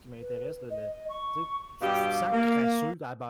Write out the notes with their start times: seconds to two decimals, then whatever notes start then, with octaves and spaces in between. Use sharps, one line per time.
0.21 B4
0.70 D#5
1.09 C#6
1.81 G2 B2 G4 F5
2.32 A#3